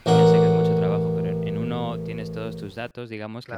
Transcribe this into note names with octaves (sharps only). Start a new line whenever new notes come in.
A1 A#3 F#5